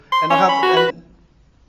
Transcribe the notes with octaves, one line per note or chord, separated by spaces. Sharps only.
C6
C#4
B5
F#4
B4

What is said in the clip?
En dan gaat, en